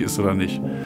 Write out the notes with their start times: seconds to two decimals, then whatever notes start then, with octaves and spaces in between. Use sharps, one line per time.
0.01 D3 F3
0.17 G#3
0.31 C#3
0.47 C4
0.62 C#3 A#3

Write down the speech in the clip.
ist oder nicht.